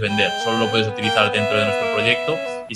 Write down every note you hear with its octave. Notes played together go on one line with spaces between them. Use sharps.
G3 G5
G#3
A#3
B3
C#4
B3
A#3 G5
B3
B3 E5
C#4
B3
A#3
A#3
B3
C#4
B3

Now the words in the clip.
vender. Solo lo puedes utilizar dentro de nuestro proyecto y